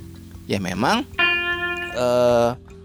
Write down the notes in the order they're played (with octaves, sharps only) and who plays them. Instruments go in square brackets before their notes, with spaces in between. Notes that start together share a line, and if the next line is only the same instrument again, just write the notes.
[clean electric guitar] F4